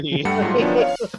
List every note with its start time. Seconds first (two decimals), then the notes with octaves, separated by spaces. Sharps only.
0.25 G2 G3 A3 G4 F#5 C#7
0.42 G#2 F3 F#3 C6
0.58 D#3 F3 F#3 B3 C#4 D4
0.77 C#5 F5